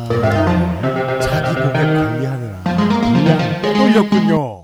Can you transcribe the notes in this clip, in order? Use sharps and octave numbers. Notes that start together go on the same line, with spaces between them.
A#2
C3
F4
D#4
F3
C3
C3
C3
C3
D#3
C3
C3
D#3
F3
G#3
A#3
A#3
F3
D#3
F3
G#3
G#3
G#3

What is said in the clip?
음, 네, 자기 고객 관리하느라 물량을 빼돌렸군요.